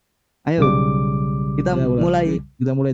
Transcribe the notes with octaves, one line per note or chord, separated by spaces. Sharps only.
B1 C#3 G3 D6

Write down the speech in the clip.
Ayo. Kita Kita mulai kita mulai